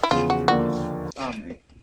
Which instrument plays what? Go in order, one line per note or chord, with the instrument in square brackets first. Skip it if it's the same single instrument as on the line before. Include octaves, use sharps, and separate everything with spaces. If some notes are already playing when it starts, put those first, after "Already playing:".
[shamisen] E4
[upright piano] E2 C#3 F3 [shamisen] F4
[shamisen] F#4
[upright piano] D#2 D3 F3 A#3 [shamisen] F#4